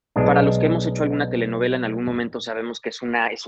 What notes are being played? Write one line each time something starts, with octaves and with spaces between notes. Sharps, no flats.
B1 G#3 D4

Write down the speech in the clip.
para los que hemos hecho alguna telenovela en algún momento sabemos que es una, es